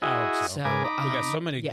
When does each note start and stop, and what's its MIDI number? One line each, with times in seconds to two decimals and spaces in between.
0.02 0.46 64
0.02 0.46 66
0.02 0.46 68
0.02 0.46 75
0.65 0.83 44
0.65 0.83 70
0.65 0.83 71
0.65 0.83 80
0.65 0.83 86
0.84 1.35 63
0.84 1.35 82
0.84 1.35 83
0.84 1.35 86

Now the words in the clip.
I hope so. So So we got so um, many yes.